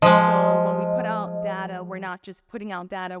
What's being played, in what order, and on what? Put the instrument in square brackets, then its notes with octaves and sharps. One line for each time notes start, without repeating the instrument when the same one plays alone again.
[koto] F3 G#3 [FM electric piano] D#5